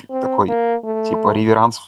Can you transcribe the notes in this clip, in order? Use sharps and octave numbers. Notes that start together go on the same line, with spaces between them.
C4
A#3
A3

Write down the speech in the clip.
такой типа реверанс